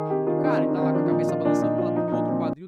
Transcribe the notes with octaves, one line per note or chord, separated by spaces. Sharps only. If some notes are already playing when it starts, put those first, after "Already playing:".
Already playing: D#3 G#4
C3 G4
D#3 F4
D4
D#3 D#4
D#3 C4
D4
D#3 C4
F3 D4
F4
A#2 D#4
A#2 F4
A#2 D4
A#2 D#4
F3 F4
F3 D#4
D#4
A#2 D4
F3 C4